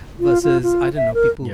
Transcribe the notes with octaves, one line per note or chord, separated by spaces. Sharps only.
F4
F4
F4
E5
A#4